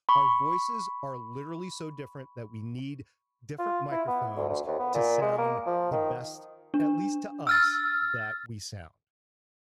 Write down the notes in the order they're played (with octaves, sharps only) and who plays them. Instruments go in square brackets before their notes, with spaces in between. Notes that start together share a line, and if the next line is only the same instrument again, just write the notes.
[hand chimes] B5 C#6
[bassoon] F4
E4
B3
D2
D2
D#2
B3
A#2
G#3
A#3
F3
D#3
[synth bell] D4
E6 F6 A6